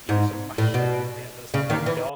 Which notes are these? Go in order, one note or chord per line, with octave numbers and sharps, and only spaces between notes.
G#2
A2
B2
C#3
D#2 D#3
E3